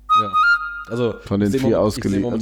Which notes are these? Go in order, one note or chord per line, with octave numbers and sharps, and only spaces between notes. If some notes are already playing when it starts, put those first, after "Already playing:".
D#6
D#6
F6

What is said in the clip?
Ja. Also von den vier ausgeliehen.